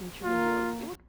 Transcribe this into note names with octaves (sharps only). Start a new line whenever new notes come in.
A#3 F4